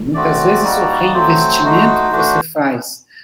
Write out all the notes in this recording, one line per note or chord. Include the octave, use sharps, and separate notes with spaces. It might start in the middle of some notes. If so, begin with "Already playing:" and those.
A3 C4 F#4 D5
G3 A#3 D#4 F#4
F#3 A3 C4 C5
A3 D#4 F#4
A3 D4 F#4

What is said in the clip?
Muitas vezes o reinvestimento que você faz